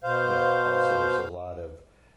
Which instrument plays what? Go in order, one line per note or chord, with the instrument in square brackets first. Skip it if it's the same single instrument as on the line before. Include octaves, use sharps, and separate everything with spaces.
[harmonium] B2 C5 F5